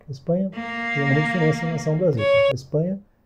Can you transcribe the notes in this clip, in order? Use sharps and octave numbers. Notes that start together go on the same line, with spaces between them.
A#3
C#5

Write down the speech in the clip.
A Espanha tem alguma diferença em relação ao Brasil. Exemplo, a Espanha